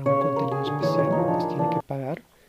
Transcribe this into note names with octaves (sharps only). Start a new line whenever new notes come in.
C#3 C#5
C#5
A#3
G#4
D3 G#4
E3 C#5
D#3 C#5
E3
D#4
F3
D4
A#3
E3 D4